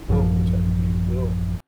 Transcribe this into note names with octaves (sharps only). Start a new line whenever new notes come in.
A1 F#2 F3